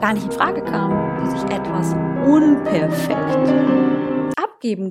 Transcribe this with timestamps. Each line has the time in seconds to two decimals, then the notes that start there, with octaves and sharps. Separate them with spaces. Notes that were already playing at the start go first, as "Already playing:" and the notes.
Already playing: C#2
0.09 A#3 A#4
0.15 C3
0.27 A#3 A#4
0.40 G3
0.46 A#3 A#4
0.65 E3 B3 B4
0.90 C#2
1.16 C3
1.41 G3
1.66 E3
1.91 C#2
2.16 C3 C#4 C#5
2.41 G3 D4 D5
2.66 E3 D#4 D#5
2.91 C3 D4 D5
3.11 C#4 C#5
3.17 D#3
3.29 C4 C5
3.42 C3
3.48 D4 D5
3.67 F#3 C4 C5
3.92 C3
4.05 C4 C5
4.17 D#3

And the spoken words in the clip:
gar nicht in Frage kam, dass ich etwas unperfekt abgeben